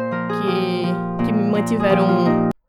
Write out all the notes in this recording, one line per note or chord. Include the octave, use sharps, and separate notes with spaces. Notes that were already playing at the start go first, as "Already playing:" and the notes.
Already playing: A#2 C5
F3 A#4
G#4
F3 G4
F3
A#2
A#2
G#4
F3 G4
F4
A#2 D#4